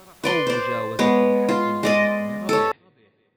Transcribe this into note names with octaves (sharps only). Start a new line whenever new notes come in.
B4 D5 C6
C5 D5
G#3 B3 C#5
F4
G#3 D5 D#5
A4 C#5